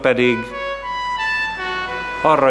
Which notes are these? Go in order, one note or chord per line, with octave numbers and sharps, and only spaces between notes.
B4
C#5
B5
A5
F#4
B4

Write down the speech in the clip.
pedig arra